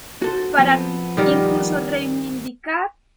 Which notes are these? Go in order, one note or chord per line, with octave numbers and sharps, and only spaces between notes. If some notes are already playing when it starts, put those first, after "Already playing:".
F#4 A4 C5
F3 B3 C4
D#3 G3 A#4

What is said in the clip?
para incluso reivindicar